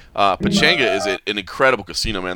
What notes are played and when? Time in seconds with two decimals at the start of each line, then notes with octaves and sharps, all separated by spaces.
0.40 E3 G3 G#3
0.57 D5 F5 E6
0.81 E5 F5
0.99 D#5 G5